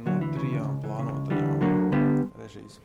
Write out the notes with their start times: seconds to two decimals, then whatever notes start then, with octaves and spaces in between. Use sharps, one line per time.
0.06 D2 F#3
0.21 E3
0.37 C#3
0.53 D2
0.69 C#2
0.84 E3
0.99 C#3
1.14 C#2
1.30 D3 E3 G3
1.46 D2
1.61 D3 F#3 A#3
1.77 D2
1.92 D3 G3 B3